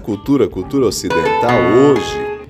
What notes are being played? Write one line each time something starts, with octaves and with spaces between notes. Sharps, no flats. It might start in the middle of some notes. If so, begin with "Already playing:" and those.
B4
A4
B2
G#4